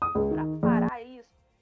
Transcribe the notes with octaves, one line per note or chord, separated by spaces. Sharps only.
D#6
C#2
D#3
A#1